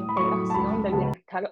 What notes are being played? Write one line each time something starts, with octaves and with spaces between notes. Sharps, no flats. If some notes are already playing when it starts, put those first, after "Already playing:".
Already playing: A2 D#6
B5
F#3 A3 C#6
A5
C#2 B5
C#3 G#3 B3 A5